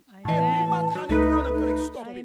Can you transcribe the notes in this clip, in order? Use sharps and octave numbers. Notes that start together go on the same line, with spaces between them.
A2 E3 A5
F#3
C#2 A3 D#4 B4
D#4